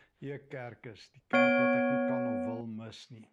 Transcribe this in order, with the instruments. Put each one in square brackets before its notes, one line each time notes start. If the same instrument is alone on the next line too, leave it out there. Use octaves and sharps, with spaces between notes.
[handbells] B3 C#5 D7